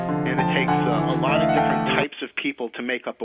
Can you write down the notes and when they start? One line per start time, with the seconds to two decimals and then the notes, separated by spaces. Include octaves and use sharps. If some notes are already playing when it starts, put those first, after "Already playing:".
Already playing: C3 F3 D#5 F5
0.09 D3
0.38 F3 G5 A5
0.68 D3 F#5 G#5
0.97 E3
1.27 A3 D#5
1.35 E5
1.42 F5
1.49 F#5
1.57 A3 F5 G5
1.87 C3